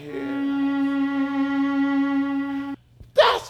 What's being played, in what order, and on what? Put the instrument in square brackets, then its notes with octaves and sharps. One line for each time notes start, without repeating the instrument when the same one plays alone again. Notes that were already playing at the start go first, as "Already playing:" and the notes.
[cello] C#4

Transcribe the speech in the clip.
here. That's